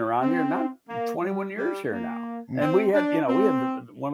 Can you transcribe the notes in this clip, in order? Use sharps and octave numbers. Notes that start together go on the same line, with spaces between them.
C4
A#3
G3
G3
A#3
C4
D4
C4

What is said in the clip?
around here. And I'm 21 years here now. Mm. And we had, you know, we had the, one